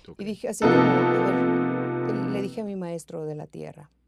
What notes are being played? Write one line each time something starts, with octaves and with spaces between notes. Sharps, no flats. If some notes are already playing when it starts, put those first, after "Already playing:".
C3 F3 A#3 B3 D#4 A4